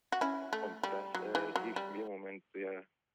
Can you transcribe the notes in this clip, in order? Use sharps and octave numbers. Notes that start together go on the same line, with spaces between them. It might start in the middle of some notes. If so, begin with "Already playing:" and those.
F#4
C#4 E4
A3
G3
F#3
E3
F#3
G3